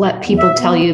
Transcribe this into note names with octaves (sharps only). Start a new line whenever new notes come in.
E2
E5
B3